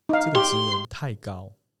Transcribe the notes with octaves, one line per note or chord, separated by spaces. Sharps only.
D#4 F5
G4 C6